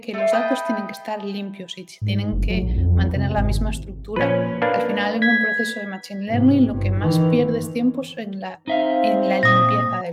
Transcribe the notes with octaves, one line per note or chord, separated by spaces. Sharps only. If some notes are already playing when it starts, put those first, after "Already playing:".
A3 F4
B4 D#5 G5 A5
G#2
F#1
F#3
A#1
F2
C3
G#1
A#2 F3 C#4 B4
A#3 D4 B4
G#6 B6
G#2 C3
G1 G2
D#3 E3
C4 D#4 E5 F5
A#2 D#6 A#6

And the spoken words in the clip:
que los datos tienen que estar limpios y tienen que mantener la misma estructura al final, en un proceso de Machine Learning, lo que más pierdes tiempo es en la, en la limpieza de